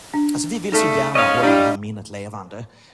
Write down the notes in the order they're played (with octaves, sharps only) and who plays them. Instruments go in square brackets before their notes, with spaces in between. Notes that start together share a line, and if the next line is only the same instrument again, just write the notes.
[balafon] D4
[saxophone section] C#3 G3 A3 [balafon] D#4 A4
[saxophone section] G#2 C#4 [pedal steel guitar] D#5 F5
[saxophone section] G3 [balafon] D4 E4